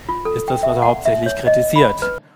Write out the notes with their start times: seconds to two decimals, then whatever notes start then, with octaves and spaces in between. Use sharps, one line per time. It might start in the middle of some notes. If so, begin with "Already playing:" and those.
0.09 F4
0.25 A4
0.48 G5
0.63 E5
0.82 F#5
1.05 E5
1.26 C#5
1.47 D#5
1.76 B5
2.02 B4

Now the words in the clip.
ist das, was er hauptsächlich kritisiert.